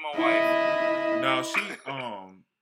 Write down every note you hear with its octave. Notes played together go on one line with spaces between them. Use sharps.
E4 D#5